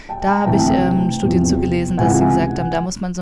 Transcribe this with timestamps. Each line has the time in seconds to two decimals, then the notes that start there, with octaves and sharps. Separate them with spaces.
0.09 G5 A5
0.27 G#5 A#5
0.46 D2 C3 E3 G5 A5
1.22 E2 C3 F3
1.98 C#2 C3 E3 F#5 G#5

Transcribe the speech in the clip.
Da habe ich ähm, Studien zu gelesen, dass sie gesagt haben, da muss man so